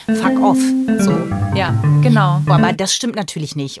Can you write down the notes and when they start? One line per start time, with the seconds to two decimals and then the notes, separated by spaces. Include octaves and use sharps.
0.09 A3
0.25 C4
0.88 A3
0.99 G3
1.10 E3
1.31 G2
1.42 G2
1.52 C3
1.68 A2
1.84 D3
2.47 D3
2.58 A3